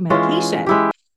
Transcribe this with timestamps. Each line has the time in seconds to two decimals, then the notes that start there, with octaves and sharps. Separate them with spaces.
0.10 E3 G#3 C#4 F4
0.66 G#3 E4 G4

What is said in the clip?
medication.